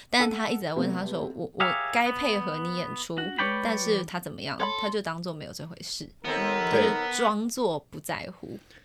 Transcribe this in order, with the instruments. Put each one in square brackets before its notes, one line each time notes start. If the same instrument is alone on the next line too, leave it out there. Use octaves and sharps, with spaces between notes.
[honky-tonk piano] A4 F#5 E6 D#7
C3 A3 B3
[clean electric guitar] G4 G#4 A#4 C#5 E5 F5
B3
F#4
B4 C#5 D5 G5 B5
[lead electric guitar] A4 [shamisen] C#5 F#5 B5 [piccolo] C6
[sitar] D#2 C4 A4 [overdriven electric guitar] B3 [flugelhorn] A#4